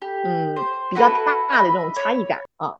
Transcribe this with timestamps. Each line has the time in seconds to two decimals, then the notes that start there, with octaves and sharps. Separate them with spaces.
0.02 G4
0.56 C5
0.95 E4 F#4 A4 B4
1.52 D#5 E5 B5
1.96 C#5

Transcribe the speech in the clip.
嗯比较大的这种差异感啊。